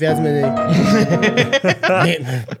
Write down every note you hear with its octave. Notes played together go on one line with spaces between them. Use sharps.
A#2 F#5
A#3 E5
D#5
C#3
D#5
F#3 A#3